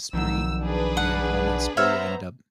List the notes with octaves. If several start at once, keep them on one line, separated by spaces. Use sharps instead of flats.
B1 F2 D#3 F#3 E6
D4 G#4 B4
F#5
B3 C5 C#5 E5 A#5 F6